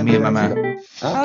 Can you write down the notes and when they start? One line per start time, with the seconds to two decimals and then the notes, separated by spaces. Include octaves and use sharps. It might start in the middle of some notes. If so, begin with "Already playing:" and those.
0.09 D2 D3 E3 A3 E4
0.40 B1 B2 F#3 A3 F#4
0.56 A4
0.64 G4